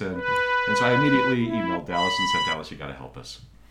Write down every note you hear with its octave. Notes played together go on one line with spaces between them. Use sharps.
B4
E4
B5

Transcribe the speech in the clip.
And, and so I immediately emailed Dallas and said, Dallas, you got to help us.